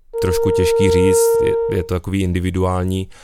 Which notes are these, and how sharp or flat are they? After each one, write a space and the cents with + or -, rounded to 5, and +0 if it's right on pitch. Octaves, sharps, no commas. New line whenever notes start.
A#4 -20